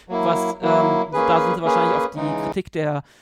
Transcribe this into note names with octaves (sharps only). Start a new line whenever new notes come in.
F#3 A#3 E4
F#3 A#3 E4
A#3 C#4 G#4 B4
A#3 C#4 G#4 B4
C#3 E3 G#3 D#4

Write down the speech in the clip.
was, ähm, wo, da sind sie wahrscheinlich auf die Kritik der